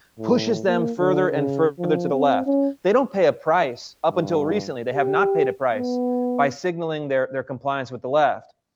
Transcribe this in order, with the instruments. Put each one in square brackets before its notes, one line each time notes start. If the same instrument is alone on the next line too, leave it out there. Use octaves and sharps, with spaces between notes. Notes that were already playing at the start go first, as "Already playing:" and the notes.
[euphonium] A2
A#3
D3
C#3
F3
C4
C#4
G2
G4
B3